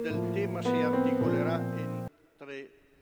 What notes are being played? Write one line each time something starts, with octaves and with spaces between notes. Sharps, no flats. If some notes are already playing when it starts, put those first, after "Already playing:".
Already playing: A#3
A2 F3
B3
C4
A#2 F3